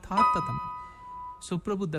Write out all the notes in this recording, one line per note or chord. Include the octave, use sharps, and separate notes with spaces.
B5 D#6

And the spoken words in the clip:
තාත්ත තමයි. සුප්‍රබුද්ධ